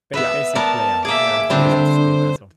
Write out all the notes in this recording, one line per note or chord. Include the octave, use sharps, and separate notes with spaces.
B3 B4 E5
B3 A#4 D5 A5
A#3 G#4 E5 D6
D3 G3 C4 D4 C5